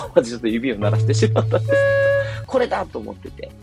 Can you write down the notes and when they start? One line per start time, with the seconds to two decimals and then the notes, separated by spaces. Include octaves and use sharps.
0.82 A2
1.69 C#5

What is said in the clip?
ちょっと指を鳴らしてしまったんですけど、これだと思ってて。